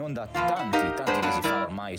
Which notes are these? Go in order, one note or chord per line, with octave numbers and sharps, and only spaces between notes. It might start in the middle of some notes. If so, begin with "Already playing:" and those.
E3 F3 A#3 F4
E4 F#5
D#4 G4 A#4 D#5 F5
G3 G#3 B3 D4 C5
F#3 G3 A#3 B3 D4
G3 E4 A#4 D5